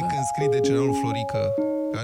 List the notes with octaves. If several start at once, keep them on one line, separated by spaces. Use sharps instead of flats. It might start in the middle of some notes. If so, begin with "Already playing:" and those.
Already playing: G#5
F5
G#4
C#4
G#5
C#5
C#5
D#4